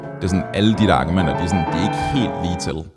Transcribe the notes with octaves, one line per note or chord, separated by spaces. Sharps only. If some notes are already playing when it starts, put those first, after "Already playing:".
Already playing: D2 C#3 F3 A3
A#1 A#2 A3
C#2 C#3 G3
D2 C#3 F3 A3 G5
A5
G5
E2 D3 A3 A5
G5
G5
D2 C#3 G3 A#3